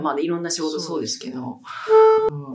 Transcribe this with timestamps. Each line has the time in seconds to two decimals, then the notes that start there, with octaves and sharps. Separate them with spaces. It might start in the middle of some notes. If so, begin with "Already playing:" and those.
1.89 A4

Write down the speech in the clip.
うんまあ、いろんな仕事そうですけど。うん。